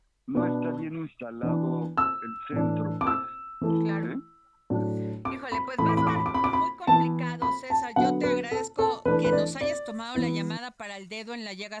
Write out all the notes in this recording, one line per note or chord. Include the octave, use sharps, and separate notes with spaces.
B2 B3 D4
E3 B3 D4
E6
A2 E3 D4
D6
E6
E3 A3 E4
A2 F#3 D4
D6
B5
A2 E3 A3 B5
D6
B5
D6
B5
D6
B5
D6
B5
E3 B3 E4 A5
B5
A5
D3 F#3 B3 F#5
B4
A4
A4
E3 A3 D4 B4
B4
D5
D5
E3 B3 E4